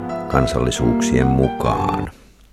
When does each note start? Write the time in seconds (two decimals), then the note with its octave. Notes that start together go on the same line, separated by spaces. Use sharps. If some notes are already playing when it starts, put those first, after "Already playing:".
Already playing: G#2 F3 G#3 B3
0.09 E5
0.31 E5
0.76 A#2 G3 A#3
1.21 F#5
1.43 G5
1.65 G2 D3 F#3 B3 G#5
1.77 A5
1.88 A5